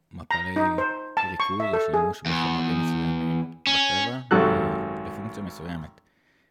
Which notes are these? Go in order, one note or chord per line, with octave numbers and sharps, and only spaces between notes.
A#5
D#4
C5
A5
C#6
E5
A4
G#4
E2
C#4
G#1 F#2 C3 F#4 A4 F#6